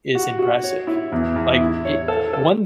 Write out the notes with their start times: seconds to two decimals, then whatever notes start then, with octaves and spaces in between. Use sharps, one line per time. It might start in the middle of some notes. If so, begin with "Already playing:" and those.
0.15 F#4
0.39 F#4
0.64 C#5
0.87 E4
1.12 E2
1.36 E2
1.60 E4
1.85 C#5
2.08 A4
2.33 A4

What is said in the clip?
is impressive. Like it, one